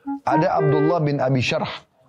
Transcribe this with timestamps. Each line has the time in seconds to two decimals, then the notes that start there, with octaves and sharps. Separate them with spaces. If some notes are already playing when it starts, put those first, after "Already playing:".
0.07 C#4
0.32 D#4
0.58 G4